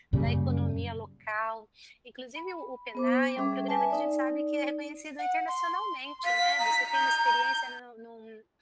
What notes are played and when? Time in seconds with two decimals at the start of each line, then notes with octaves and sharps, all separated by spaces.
0.13 F#2 A#2 C#3 G3
2.36 B5
2.95 B3 C5 D6
3.37 G3 C#4 G#4 E5 D6
3.68 B4 E5 G#5 A5
3.91 D#4 D5
5.19 F#5
5.47 C6
6.25 F5 B6
6.59 A#5
6.94 G6